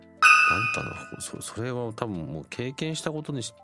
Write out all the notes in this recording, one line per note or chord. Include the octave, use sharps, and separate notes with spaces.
D#6 F#6 D#7 E7